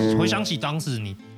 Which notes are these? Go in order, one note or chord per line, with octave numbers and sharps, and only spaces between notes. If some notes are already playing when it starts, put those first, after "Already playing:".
Already playing: A2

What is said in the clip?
回想起当时你